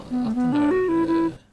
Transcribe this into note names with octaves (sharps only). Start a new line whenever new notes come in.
B3
A3
B3
D4
F#4
E4
E4